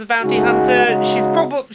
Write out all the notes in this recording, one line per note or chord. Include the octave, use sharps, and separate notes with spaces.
C#3 G#3 D#4 F#4
C#3 G#3 D#4 F#4